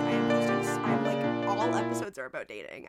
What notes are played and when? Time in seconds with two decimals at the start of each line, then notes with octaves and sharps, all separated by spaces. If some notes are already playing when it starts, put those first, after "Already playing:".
Already playing: A#2 D3 D4
0.12 A#3
0.30 D5
0.49 G4
0.67 D4
0.86 C#3 A#3
1.05 D5
1.24 A#2 D4
1.43 D5
1.61 A#2 E4
1.80 E4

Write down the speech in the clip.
I am posting I'm like all episodes are about dating.